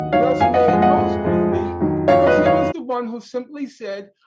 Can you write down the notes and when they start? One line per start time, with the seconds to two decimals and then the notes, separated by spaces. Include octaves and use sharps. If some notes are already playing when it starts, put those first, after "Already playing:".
Already playing: D#2 D#3 F#3 D#5 F#5
0.12 D#3 F#3 C#5 F5
0.40 F2 F5 G#5
0.54 D#5 F#5
0.68 F3 D#5 F#5
0.73 G#3
0.82 D#5 F#5
0.96 F2
1.25 F3 G#3
1.52 F2
1.81 D#3 F#3
2.08 F2 C#5 F5
2.27 B4 D#5
2.36 D#3 F#3
2.46 C#5 F5